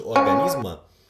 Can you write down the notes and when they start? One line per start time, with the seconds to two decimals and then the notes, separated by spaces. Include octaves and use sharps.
0.16 C#4